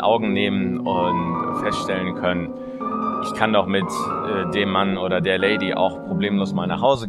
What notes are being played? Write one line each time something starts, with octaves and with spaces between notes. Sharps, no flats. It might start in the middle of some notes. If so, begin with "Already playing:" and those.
Already playing: F#3 B3
B2
B2
A2 A#5
B5
B3 C#6
D6
D4 D6
D#6
D6
B3
C4
C4
A3 D6
D#6
D6
A3 D#6
A#3
A#3 C6
C#6
D6
D#6
A#3 E6
F#3
F4
A#3
C#4 F6
A#3
G3
D3
A#3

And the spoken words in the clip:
Augen nehmen und feststellen können, ich kann doch mit äh, dem Mann oder der Lady auch problemlos mal nach Hause